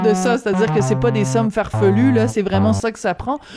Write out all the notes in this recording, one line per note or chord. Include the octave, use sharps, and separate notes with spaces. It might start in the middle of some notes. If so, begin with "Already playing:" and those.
Already playing: F#3
F#3
D#3
C3
A2
G2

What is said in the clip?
de ça. C'est-à-dire que c'est pas des sommes farfelues, là. C'est vraiment ça que ça prend.